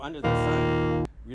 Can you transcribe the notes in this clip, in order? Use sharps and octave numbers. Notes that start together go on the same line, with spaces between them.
D#2 A#2 A#3